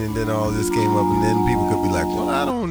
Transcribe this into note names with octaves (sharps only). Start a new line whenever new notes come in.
D4 B5
F#3
A#3
F4
D4 A#5
F#3 A#5
G#5
A#3
G#5
F4
D4 F#5
F#3 D#5
A#3